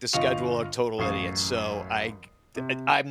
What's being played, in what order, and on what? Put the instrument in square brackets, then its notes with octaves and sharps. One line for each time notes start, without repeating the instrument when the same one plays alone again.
[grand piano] G1 F4 D#5 F5 C#6 F7
A1 F#2 F5 C#6 D#6 C7
C3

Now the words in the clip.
the schedule are total idiots. So I I'm